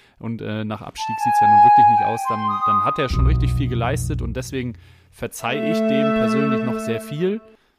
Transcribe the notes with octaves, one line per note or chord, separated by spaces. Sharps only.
A5
G#5
G5
C6
D#6
B1 F2
A3 E5